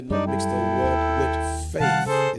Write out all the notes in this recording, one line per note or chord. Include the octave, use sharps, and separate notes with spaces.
F#2 G3 D4 D#4 D5
E4 A4 G5
D#2
C3 D#3 G3 F5 F#5 A5
C#3 G#4 A4 C5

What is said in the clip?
did not mix the word with faith. They